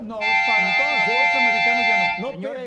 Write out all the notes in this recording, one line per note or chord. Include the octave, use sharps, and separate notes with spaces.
F5 G5 A5